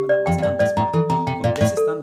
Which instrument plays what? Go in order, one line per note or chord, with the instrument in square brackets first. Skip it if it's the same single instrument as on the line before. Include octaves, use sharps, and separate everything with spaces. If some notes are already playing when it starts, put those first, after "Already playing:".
Already playing: [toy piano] G4
D5
[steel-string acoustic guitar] F2 [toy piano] G5
[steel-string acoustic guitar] F2
[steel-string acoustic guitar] G2 [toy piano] D5
[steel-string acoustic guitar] A2 [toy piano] D5
[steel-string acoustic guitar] A2 [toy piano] A#5
[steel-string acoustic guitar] E3 [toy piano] A4
[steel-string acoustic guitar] C3 [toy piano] A#5
[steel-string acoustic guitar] C3 [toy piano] G5
[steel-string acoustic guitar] A#2 [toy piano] D5
[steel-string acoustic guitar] A2 [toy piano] D5
[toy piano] A4